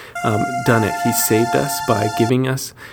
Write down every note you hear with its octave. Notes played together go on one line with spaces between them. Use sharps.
F5
A5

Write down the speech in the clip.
um, done it. He saved us by giving us